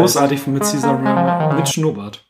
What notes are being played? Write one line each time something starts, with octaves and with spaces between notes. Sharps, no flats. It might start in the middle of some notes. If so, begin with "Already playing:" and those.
C#3
G#3
A#3
G#3
F3
F3
D#3
C#3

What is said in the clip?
Großartig von mit Caesar Romero, mit Schnurrbart.